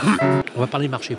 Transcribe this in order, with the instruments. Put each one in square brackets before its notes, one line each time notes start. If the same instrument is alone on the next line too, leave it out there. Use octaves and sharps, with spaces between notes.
[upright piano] C#3 F#3 E5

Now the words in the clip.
on va parler marché.